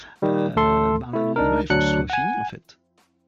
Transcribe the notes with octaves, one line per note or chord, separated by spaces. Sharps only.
D#3 G3
D2 A3 A4 C6
A3 E4
C#2 D4 D#4 A#4
D2 F#3 D4 F#6 C#7
F#5 G#5